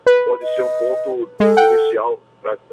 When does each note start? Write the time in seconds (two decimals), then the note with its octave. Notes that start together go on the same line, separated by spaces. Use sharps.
0.06 B4
0.42 D#5
1.40 G#3 A4
1.57 F#5 G5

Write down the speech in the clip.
pode ser um ponto inicial para